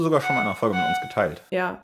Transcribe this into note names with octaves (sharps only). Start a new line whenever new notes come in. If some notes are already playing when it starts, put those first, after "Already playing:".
F#5
F#5